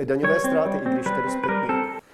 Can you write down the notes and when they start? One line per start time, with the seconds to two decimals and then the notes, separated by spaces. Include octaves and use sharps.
0.23 G3 C#5
0.44 C4
0.65 G3
0.86 C4
1.06 G3 B4
1.27 C4
1.44 B4
1.49 G3 A#4
1.69 C4 A4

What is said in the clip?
daňové ztráty, i když tedy zpětně?